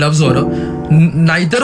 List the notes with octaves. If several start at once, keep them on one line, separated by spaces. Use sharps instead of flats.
E2 D3 F3